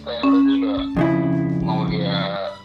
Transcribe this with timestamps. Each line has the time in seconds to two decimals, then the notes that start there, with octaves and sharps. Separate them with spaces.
0.23 C#4
0.97 F2 C#3 E4